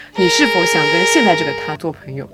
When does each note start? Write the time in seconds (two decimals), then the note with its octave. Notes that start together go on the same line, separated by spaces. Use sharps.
0.18 G#4 A#4